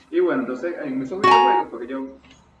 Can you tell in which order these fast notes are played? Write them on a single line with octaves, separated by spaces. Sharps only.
F#4 G#5 A#5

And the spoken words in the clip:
Y bueno, entonces en esos videojuegos, porque yo